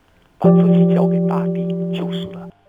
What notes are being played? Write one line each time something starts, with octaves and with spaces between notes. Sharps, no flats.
F3 G4 D5